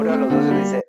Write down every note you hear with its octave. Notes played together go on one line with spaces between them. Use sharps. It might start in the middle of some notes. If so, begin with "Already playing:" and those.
Already playing: A3
C4
D3 A#3
G3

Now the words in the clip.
uno de los dos y me dice,